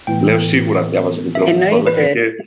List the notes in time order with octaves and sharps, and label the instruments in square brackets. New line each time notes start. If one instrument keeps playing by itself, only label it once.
[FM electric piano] A2 E3 B3 [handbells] G5
[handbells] E5
B4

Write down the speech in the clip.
Λέω σίγουρα διάβαζε μικρό βρικόλακα. Εννοείται.